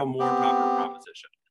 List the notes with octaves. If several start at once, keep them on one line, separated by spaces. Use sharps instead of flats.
B3 C4 G4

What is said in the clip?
a more proper proposition.